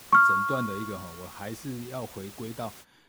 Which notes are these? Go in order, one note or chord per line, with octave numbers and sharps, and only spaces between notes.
C#6 F6